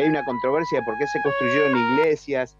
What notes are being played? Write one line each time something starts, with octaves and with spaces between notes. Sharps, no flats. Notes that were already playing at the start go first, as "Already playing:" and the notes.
Already playing: G#5
B5
G#5
C#5
A#4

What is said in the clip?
hay una controversia de por qué se construyeron iglesias,